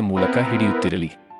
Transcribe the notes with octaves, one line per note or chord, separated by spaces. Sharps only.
B3 C4 E4 A#4 B4